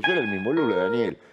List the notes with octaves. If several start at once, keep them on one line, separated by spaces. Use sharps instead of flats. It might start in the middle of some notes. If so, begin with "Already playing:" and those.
G#5
A#4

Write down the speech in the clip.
Yo era el mismo Lula, Daniel.